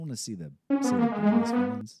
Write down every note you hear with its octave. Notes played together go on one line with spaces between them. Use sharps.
C#4
B3
A#3
G#3
G#3
A#3
A#3
B3